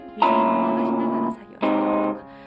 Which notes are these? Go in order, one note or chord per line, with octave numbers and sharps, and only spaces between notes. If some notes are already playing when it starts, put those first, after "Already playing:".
D2 A#2 C#4 E4 F4 A#5
G#2 C3 C4 D#4